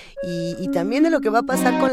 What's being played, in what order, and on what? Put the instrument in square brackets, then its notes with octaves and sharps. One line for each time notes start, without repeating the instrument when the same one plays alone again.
[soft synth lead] C#5
C#4
[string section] F#3 C4 D#4 [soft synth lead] F#4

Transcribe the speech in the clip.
y, también de lo que va a pasar con